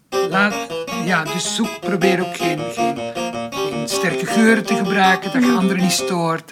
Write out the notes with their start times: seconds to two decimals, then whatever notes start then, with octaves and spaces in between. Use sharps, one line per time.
0.12 G3 C4 G4
0.32 E3
0.50 A#3 C#4
0.70 E3
0.88 A#3 C#4
1.07 G#3
1.26 E4 G#4
1.45 G#3
1.64 E4 G#4
1.83 F3
2.01 C4 F4 G#4
2.21 F3
2.40 C4 F4 G#4
2.58 A#2
2.77 F3 A#3
2.97 A#2
3.15 F3 A#3
3.33 A#2
3.52 G3 C#4
3.72 A#2
3.90 G3 C#4
4.10 C3
4.28 G3 A#3
4.48 C3
4.66 G3 A#3
4.85 G3
5.04 C#4 G4
5.23 G3
5.42 C#4 G4
5.60 C3
5.79 F3 C4
5.99 C3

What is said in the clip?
laat, ja, dus zoek, probeer ook geen, geen, geen sterke geuren te gebruiken, dat je anderen niet stoort.